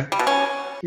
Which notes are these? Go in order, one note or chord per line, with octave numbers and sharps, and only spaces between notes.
G3
B2
C#4